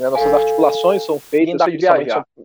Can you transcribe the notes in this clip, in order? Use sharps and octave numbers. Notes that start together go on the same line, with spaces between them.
A4 F5 G#5